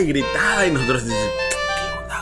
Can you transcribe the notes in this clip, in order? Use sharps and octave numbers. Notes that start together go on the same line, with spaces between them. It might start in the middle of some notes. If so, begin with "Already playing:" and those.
A#4 C5
G5
A5
C5 A#5
A5
D5
G5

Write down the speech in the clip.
y gritaba. Y nosotros, dices, ¿qué onda?